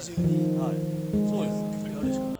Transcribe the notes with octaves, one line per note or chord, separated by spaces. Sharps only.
F3
D#3
G#3
C4